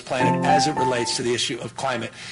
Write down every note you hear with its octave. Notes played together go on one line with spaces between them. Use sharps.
C3 F3 C4 A5
G5
A5